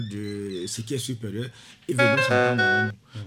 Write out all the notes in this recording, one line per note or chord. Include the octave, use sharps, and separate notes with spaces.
C#4
C5
B2
F#4